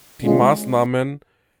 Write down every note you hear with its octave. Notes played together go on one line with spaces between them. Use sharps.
D3 G#3 C#4 F4